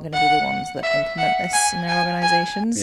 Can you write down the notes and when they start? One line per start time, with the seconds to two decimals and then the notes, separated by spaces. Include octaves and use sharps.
0.13 F#5
0.83 E5
1.18 F#5
1.53 G#5
1.88 G#5
2.22 G#5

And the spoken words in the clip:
going to be the ones that implement this in their organizations.